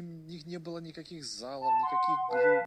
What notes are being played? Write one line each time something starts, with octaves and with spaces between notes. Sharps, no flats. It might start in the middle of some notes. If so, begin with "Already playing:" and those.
A5
F#5 C6
B4 F5 A5